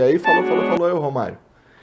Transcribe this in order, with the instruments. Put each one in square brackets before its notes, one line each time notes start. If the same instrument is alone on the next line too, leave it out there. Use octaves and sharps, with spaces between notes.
[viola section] G#3 B3 D4 F#4 C#5 [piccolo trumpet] A5